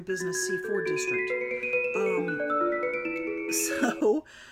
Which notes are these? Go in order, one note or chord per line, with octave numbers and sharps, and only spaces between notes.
G#6
F#4 A6
G#6
F#4
G#6
A4 G6
A6
F#4 D7
D#7
F#4 D#7
C7
B6
B4 C7
C#7
B4 D7
D#7
B4 D#7
E7
A4 D#7
C#7
D4
F#6
D5
E6
F4 F6
B6
B4 C#7
D7
E4 E7
C#7
G#4 D7
C#7
E4 D#7
E7
C#5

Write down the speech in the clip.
Business C4 district. Um, so